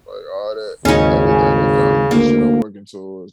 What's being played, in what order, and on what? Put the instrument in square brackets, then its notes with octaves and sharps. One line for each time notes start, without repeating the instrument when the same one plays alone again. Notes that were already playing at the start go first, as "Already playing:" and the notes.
[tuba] G#1 [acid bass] D#2 [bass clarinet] C#3 [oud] C#4 D#4
[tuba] D2 [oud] A#3